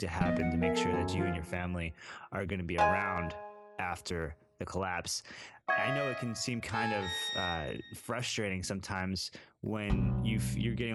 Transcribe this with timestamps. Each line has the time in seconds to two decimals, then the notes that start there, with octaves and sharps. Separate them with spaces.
0.21 F3 B3 D#5
0.41 F#5
0.61 A#4 E5 G#5
0.75 A4
0.93 F#2 G#5
1.17 F3 F4
2.78 G#3 G#5
5.68 C#4 D#5 E5 F#5 C#6 G#6
6.73 A4 G#5
7.03 A#6
9.90 B1 G3